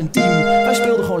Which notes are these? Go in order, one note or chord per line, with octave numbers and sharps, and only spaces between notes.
G#3 A#4 F5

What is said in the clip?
een team. Wij speelden gewoon